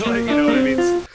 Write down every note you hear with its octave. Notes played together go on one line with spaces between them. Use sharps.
A#3
D4
A#3
C4
F4